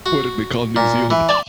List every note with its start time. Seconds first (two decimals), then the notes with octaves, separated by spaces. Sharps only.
0.06 F#4
0.76 A#2
1.10 E3
1.29 D5